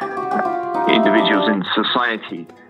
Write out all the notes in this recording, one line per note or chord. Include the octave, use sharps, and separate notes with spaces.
G4
F#4
G4
F4
D#4
E4
D#4
D4
D4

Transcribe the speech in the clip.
uh, individuals in society.